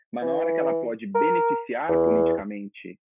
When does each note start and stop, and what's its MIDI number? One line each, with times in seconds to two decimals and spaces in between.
0.22 0.84 52
1.15 1.61 70
1.89 2.34 40